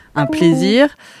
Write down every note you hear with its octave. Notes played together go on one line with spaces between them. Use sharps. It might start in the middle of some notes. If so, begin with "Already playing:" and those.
E5
D#4
E4
C4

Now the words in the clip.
plaisir.